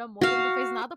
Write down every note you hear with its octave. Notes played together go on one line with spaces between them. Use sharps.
F#4 F5